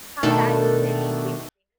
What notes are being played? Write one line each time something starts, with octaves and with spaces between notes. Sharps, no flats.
B2 D#3 A3 D4 A4